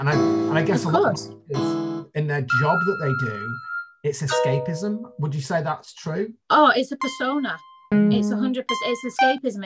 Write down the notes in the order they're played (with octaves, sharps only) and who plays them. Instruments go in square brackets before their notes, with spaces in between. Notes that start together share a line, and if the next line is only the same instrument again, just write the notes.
[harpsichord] A1 G2 E4 F#4 G#4
D3 E3 G#3
[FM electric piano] E6 [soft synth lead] F6
[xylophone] B4 D#5 A#5 D#6 F#6 G6
[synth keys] C6
G#3
C6
G5